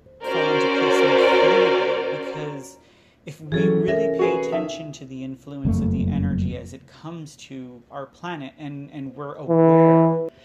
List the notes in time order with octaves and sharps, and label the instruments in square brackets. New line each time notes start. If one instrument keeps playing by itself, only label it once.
[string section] C#4 F#4 A#4 C5 D5
[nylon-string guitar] E3 F#3 C#4 [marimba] G#4 A4
[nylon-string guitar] C#4 [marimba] A#4 E5 A#6
[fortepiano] F#4 G#4 B4
[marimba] D#4 [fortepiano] E5
[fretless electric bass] F#1 F2 A3
[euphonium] E3